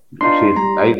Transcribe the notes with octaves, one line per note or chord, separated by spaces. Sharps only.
B3 D4 D#4 F4 C6
G3 A#5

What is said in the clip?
Sí, ahí